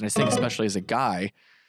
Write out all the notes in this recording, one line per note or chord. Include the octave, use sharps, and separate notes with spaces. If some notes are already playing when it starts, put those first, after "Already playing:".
A3
D#4
C#4
B3
B4